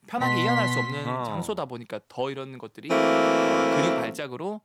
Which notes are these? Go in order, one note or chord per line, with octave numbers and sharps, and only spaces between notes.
B2 C6 B6
E3 F#3 A3 A#3 C4